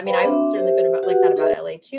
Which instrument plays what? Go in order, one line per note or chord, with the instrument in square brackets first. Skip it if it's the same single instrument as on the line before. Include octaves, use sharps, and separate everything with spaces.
[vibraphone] B4 C5 F5 G5 B5
C4 D4 F#4 E5
G4 A#4 C5 E5
F#4 G4 B4 F#5
D#4 G#4 A#4 B4 D#5 E5